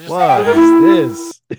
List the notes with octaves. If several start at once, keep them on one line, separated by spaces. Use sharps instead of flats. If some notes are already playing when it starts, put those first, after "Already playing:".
F#5
G5
G#4
A#4
E4